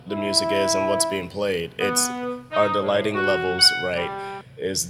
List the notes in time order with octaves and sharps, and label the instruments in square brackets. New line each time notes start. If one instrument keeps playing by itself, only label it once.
[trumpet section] E4
[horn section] B3
D#4
A2
F#4
F#5
G3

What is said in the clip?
the music is and what's being played. It's are the lighting levels right? Is